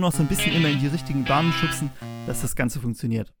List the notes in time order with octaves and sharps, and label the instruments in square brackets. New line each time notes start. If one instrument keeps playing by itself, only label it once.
[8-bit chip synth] C#3
[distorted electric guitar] G#3
[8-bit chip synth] C3 [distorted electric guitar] G3
[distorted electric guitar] E3
[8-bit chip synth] A#2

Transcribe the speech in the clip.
noch so ein bisschen immer in die richtigen Bahnen schubsen, dass das Ganze funktioniert.